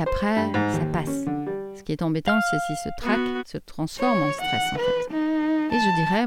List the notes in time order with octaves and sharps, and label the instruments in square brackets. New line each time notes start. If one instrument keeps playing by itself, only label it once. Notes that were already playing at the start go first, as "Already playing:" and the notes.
[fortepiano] C5
G2
G#2
D#2
C#4
D3
G3
[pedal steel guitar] F5 F6
[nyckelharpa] B3 F#4
[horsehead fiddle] C#5
F#5
B4
D#4
A5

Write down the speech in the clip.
après, ça passe. Ce qui est embêtant, c'est si ce trac se transforme en stress en fait. Et je dirais,